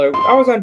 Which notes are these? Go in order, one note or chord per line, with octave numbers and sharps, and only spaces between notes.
C6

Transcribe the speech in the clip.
her I was on